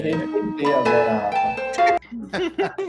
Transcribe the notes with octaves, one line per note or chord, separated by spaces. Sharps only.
D#4
D5 B5
A4 B4 E5 G#5
G5 A5
C5
F4 F#4 G#4 F5